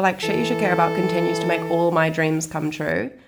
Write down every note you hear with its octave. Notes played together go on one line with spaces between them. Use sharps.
E3 A4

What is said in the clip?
like shit you should care about continues to make all my dreams come true.